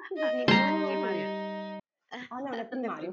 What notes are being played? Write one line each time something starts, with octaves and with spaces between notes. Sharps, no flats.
D#5
G3 D#4 A#5 C6 G6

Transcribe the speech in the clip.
ah, isso na primária. Ah, não, na primária.